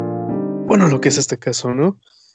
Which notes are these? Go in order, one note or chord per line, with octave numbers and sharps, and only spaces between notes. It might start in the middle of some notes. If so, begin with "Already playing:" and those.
Already playing: A#2 F3 A3 D4 F4
D3 G3 C4 D#4 G4
D3 G3 C4 D#4 G4
D3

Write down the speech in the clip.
bueno, lo que es este caso, ¿no?